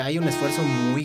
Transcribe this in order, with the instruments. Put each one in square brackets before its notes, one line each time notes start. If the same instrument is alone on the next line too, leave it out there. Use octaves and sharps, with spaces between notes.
[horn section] A3 D#4 [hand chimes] F4 G5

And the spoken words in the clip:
hay un esfuerzo muy